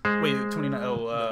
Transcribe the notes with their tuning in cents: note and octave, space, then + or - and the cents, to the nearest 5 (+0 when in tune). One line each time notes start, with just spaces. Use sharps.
G#3 -5 C5 +0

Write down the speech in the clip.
Wait, 29. Oh,